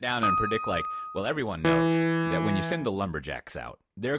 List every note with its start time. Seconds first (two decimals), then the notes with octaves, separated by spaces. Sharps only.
0.23 D#6
1.65 E3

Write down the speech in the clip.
down and predict like, well, everyone knows that when you send the lumberjacks out, they're